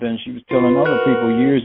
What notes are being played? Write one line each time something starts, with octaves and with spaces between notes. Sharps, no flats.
D#3 F4 B4
F#4 A#4 F#6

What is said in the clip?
that, and she was telling other people years,